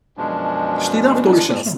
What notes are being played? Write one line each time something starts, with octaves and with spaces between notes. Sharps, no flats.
F#2 B2 F3 G#3 D4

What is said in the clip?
Ще й дам Което е втори шанс.